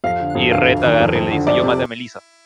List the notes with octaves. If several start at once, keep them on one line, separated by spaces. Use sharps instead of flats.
F2 F5
D3
F2
D2 F5
D2
D#3
F2
F2
D3
F2 D5
C3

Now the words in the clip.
Y Red agarra y le dice, yo maté a Melissa.